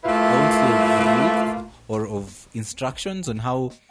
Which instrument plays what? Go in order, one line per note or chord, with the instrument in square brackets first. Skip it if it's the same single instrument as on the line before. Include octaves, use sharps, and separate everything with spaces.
[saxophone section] A3 A#3 E4 F4 B4